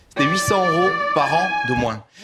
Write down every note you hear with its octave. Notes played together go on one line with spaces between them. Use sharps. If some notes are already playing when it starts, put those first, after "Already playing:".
D5
G#5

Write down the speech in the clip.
C'était 800 euros par an de moins.